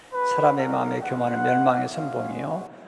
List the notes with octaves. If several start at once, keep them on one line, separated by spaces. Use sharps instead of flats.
G#3 C#4 F#4 B4
A#4
B3 F4 F#5
G#3 C#4 F#4 F5